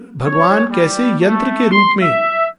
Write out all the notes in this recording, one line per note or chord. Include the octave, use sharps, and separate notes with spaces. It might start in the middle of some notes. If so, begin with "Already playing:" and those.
C#5
G3
A3
C6
E5